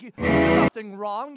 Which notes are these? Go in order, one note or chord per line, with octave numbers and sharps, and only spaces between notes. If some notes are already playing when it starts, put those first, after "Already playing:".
E2 C#3 E3 G3